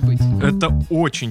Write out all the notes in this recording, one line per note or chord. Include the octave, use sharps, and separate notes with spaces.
B2
B2
G2
G3
D2